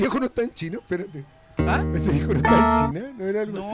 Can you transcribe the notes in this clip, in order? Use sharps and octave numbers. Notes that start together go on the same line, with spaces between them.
D#2 D#3
A#3 A4 E5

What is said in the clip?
viejo no está en Chino, espérate. ¿Ah? Ese viejo no está en China, ¿no era algo así?